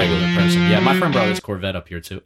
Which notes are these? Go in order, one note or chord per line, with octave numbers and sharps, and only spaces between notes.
F3
F3
F#3
F#3